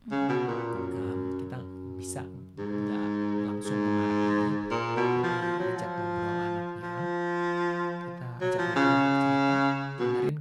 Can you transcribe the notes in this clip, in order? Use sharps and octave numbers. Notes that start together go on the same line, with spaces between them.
C#3
B2
A#2
F#2
F#2
G#2
G#2
A#2
B2
F3
F3
F#3
F3
F3
F#3
F3
C#3
B2